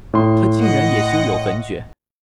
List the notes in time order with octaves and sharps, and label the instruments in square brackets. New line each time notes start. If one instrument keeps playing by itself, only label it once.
[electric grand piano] A2 C6
[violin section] D#5 F#5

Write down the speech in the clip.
他竟然也修有焚诀。